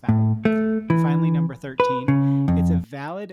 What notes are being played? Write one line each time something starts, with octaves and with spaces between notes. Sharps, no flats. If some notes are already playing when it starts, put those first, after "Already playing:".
A2
A3
E3
B4
C#3
F2